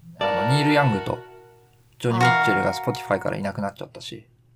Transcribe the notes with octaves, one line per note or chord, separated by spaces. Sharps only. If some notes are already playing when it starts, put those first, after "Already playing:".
E4 F#4 A#4 D5 A5
F#4 A#4 F5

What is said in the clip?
あの、ニール・ヤングと、ジョニー・ミッチェルが Spotify からいなくなっちゃったし。